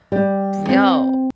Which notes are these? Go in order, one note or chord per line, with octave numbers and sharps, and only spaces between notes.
G3
C4